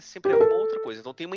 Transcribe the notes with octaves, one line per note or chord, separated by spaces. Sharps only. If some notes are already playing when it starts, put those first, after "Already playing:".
G4
A#4
A4